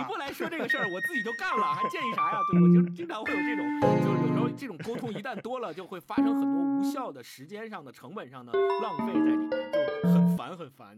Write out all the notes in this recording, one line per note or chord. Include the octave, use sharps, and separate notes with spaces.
A#6
C6
D6
F3
D4 A6 C7 D#7
B2 D3 F3 G#3 B4 C5 G#5
C#4
G4
B5
A#3
D#4
C5
D5
A4
F3